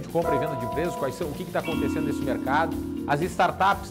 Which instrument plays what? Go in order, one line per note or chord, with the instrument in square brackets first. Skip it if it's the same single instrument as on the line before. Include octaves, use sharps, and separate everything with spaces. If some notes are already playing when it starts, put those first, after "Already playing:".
[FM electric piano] B4 E5 F5 B5
[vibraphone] A#3 B3 C#4 D#4 F4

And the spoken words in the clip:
de compra e venda de empresas, quais são, o que está acontecendo nesse mercado. As startups